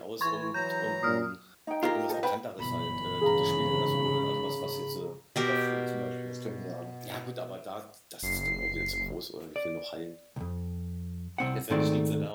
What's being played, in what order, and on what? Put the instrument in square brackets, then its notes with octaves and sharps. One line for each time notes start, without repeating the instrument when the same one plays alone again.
[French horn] E3 [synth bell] C6 C#6 G#6
[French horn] E3 [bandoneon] F#3 A#5 [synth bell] G6
[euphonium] A#2 [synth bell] D#6 F6
[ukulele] D#4 G5
[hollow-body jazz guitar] F4 G4 A#4
[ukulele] A4 C5 D#5
[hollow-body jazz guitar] B4 [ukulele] C5 G5 B5
[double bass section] G1 F#2 E3 [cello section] B2 [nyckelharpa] B5
[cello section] G#2 C#3 [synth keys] G#4 F5 A#5
[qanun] B2 G4 A#4
[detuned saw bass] F#1 [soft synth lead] C7
[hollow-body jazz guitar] D5
C2 F2
C2 C4 F#5
G#2 D#3 A3 C4 D5